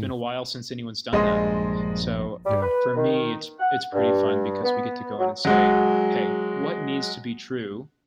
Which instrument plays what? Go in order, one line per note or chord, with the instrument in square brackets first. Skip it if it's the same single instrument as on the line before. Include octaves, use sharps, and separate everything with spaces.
[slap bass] A#1 G2 [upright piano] G#3 D#5 C6
[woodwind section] G3
B4
D#3
F#5
G2
B3
F#3
[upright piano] F#3 G#3 F#4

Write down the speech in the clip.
been a while since anyone's done that. So yeah. for me, it's it's pretty fun because we get to go in and say, hey, what needs to be true